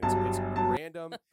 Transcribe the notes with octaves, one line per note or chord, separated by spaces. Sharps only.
G1 G2 F#3 A5
F#3 A5